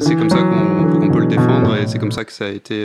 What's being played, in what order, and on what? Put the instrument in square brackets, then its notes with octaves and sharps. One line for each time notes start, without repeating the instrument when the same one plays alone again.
[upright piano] D3
E3
F#3
E3
E3
D3
B2
B2
A2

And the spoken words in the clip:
C'est comme ça qu'on peut le défendre et c'est comme ça que ça a été